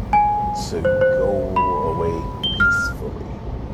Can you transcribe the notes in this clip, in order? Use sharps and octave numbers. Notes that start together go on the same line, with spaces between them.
G#5
C5
C5
B5
G7
F6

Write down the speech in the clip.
to go away peacefully